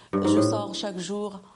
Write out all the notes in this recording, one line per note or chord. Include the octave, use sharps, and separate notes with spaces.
G2
G#2
A2